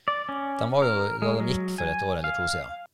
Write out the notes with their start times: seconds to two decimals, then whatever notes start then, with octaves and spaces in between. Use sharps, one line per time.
0.08 D5
0.29 C#4
0.82 A#4
1.22 G#3
1.40 F#3
1.78 G#5
2.24 F5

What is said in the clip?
De var jo, da de gikk for et år eller to siden,